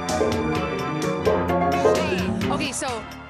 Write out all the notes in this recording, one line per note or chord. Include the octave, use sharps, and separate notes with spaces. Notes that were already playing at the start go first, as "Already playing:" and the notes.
Already playing: F2
D#2 D#5 F#5
C5 D#5
D#2
A4
D#3 A#4
F#3 A#4 C#5
C3
D#3
F#3 A#4 C#5
F2
C5 D#5
F2
F3 C#5 F5
C#5 F5
C#3
C#5 F5
F2 C5 D#5
F#3
F#3
A1
C3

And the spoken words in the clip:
Okay, so